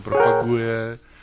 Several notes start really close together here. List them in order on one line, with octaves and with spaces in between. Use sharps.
C#5 G#4 F#5 A#4 G5